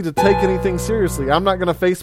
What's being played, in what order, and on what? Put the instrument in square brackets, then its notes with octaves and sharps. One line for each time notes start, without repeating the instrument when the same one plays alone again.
[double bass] B1 [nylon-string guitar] B4 G#5 A5